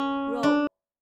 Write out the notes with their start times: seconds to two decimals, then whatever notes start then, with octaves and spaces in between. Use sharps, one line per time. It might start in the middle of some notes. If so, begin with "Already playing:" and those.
Already playing: C#4
0.43 D4